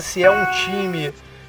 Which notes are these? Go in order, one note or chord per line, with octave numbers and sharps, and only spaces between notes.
F#4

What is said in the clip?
Se é um time